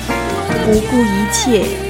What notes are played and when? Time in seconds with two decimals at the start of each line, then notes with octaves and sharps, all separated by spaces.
0.09 A#3 C#4 F4 A#4
0.49 F3 A#3 D#4 F#4 A#4